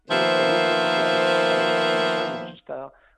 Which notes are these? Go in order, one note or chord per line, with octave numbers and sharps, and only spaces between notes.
D#3 F3 A#3 B3 C5 E5